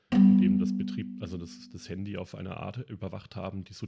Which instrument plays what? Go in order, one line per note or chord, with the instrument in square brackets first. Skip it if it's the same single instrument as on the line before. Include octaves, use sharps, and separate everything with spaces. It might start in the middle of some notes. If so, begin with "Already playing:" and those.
[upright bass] G3 B3